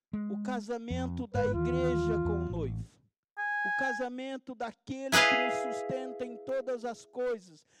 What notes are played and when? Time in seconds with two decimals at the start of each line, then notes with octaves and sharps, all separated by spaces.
0.13 G#3
0.90 F2
1.34 G1 G#2 B4
1.53 D#2 E3 F4
2.25 E2
2.50 A1
3.38 G#5
5.12 E4 G#4 B4 D#5 F5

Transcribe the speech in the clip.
o casamento da igreja com o noivo, o casamento daquele que nos sustenta em todas as coisas,